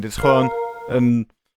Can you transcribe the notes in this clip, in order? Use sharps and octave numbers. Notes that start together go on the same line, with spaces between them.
A#4 F5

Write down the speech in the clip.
Dit is gewoon een,